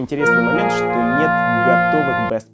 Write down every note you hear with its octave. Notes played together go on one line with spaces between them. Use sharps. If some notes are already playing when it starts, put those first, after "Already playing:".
A#2 F3 A#4
G#4
F4
A#2 F3